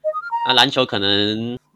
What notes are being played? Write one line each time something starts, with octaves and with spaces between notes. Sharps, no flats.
D#5
D#6
F6
A#5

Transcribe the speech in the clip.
那篮球可能